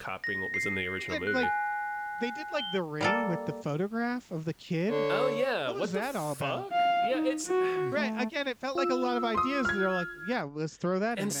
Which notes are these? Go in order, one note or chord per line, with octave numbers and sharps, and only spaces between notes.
A#6
C7
F#6
G#5
G7
G3 A#3 A4
D3 C#5
F5
D#4
F#4
A3
F4 E6
C6 D#6
F6 G#6